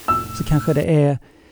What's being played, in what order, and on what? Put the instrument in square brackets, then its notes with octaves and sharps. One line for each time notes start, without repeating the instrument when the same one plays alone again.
[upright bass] F1 A2 [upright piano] E6